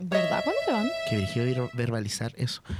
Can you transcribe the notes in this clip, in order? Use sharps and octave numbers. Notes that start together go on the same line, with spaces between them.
C#5 D#5 E5